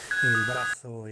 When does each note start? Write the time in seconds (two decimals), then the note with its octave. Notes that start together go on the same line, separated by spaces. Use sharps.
0.11 F#6 G#6
0.35 D#6
0.58 D#6